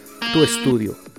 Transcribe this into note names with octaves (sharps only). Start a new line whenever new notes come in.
A#3